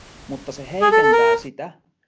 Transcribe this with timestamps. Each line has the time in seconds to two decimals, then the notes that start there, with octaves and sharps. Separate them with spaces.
0.81 G#4
0.92 A4
1.02 A4
1.12 A#4